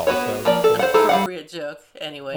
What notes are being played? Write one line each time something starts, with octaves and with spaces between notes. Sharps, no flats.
B3 F#4 B4 C#5
F3 A#3 D5
A4
C5 F#5
D#4 E4 G#4 A4
G3 F5 F#5